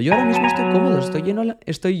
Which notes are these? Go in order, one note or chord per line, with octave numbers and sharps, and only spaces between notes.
F#3 G#5 A#5
B3 A5
G#5 A#5
F#3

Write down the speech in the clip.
Yo ahora mismo estoy cómodo, estoy, estoy